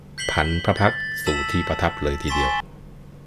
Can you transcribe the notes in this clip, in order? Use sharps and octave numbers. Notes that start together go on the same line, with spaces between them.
G6 B6 C7 F#7 G7
A6
A5 E6 B6 E7 F#7
G#5 C6 C#6 A6 B6 E7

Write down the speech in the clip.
ผันพระพักสู่ที่ประทับเลยทีเดียว